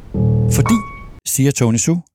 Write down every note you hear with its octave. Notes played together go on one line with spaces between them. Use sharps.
D#1
C#6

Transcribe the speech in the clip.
Fordi, siger Tony Su,